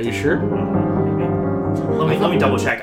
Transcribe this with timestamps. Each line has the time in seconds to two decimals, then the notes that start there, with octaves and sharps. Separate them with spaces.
0.05 G2 G3
0.28 G#1 F3
0.41 G#3
0.51 G3 C#4
0.74 G#1 F3
0.96 G#1 G3
1.20 G2 F3
1.43 C#4
1.65 G#1
1.88 G3 A#3
2.10 F3 G3
2.33 G2 G#3
2.43 A#3
2.51 G#3